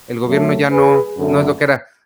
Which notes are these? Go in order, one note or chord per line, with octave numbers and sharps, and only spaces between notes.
F#2 D3 F#3 A3
G#4 B4
F#2 D3 A3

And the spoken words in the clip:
el gobierno ya no, no es lo que era.